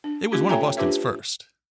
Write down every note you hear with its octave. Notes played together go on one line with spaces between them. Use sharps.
D4
A3 C#4 F4 G4
A4 C#5 E5 G5 G#5 A#5
D4 F4 G4 B4 C5 E5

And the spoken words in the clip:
it was one of Boston's first,